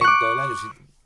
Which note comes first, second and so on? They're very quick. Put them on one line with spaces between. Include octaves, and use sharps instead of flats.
C#6 F#6 D6